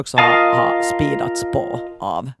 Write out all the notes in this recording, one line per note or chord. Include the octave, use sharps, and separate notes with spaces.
F4 A#4 D#5 F5 A5